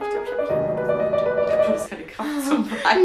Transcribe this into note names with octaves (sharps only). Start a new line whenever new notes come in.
G#4
A#4
B4
D5
F1 D#2 D#3 F#3 D#5
B4
D5
D#5
D5
B4
D5
D#5
D5